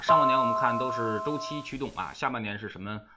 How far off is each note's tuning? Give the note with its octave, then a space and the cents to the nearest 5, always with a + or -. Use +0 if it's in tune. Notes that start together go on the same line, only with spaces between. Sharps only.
E5 -30 C6 +0 E6 -5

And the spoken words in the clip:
上半年我们看都是周期驱动啊，下半年是什么？